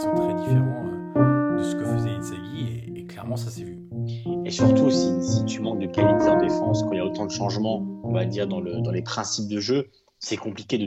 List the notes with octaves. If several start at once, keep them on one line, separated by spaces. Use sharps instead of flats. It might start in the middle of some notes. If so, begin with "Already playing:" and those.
Already playing: D#4
F3
C3
F3
C3 D4
F3
A#2
F3
A#2
F3
A#2
F3
A#2
F3
A2 C4
F3
A2
F3
A2 D#4
F4
D#4
F3 F4
D#4
A2 D#4
F3
A#2
G3
A#2
G3
A#2